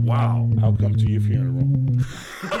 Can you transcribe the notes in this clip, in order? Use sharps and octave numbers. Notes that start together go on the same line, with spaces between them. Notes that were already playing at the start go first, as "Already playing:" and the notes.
Already playing: A#2
A2
G#2
G#2
A2
G#2
C3
C#3
C3
B2